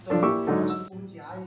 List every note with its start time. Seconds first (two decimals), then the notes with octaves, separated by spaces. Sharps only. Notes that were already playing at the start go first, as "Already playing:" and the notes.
0.10 F3 D4 A4
0.23 A#2 E4 G4 C#6 E6
0.47 G#2 D3 F#3 D#4 A4
0.70 E6